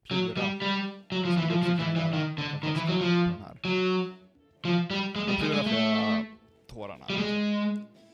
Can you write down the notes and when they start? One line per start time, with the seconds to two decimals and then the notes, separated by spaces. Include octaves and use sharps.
0.11 F#3
0.37 G3
0.62 G3
1.12 F#3
1.25 F3
1.37 E3
1.50 F3
1.63 F3
1.79 E3
1.96 E3
2.13 D#3
2.38 D3
2.63 D#3
2.76 E3
2.89 F#3
3.01 F3
3.65 F#3
4.65 F3
4.91 G3
5.16 G#3
5.28 G3
5.41 G#3
5.53 G#3
5.66 A3
7.10 G3
7.17 G#3